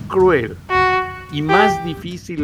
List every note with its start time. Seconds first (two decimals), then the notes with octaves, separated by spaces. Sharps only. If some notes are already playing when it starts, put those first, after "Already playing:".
0.70 F#4
1.50 G4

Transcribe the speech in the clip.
cruel y más difícil